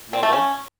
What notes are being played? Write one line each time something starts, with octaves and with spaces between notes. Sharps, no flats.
C4
A3
C#4